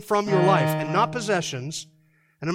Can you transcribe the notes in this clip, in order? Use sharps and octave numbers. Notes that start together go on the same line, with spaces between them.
D#3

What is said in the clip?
from your life and not possessions. And I'm